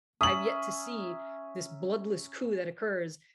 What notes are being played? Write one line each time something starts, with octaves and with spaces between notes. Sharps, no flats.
C#4 E5 A#5 D#6 F#7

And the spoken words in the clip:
I've yet to see this bloodless coup that occurs